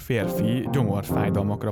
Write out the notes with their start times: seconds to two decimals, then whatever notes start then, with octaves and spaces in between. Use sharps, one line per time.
0.21 D3 F3 C4 G4
0.65 A#2 F3 C4 F4
1.09 F2 C3 D#3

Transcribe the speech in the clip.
férfi gyomorfájdalmakra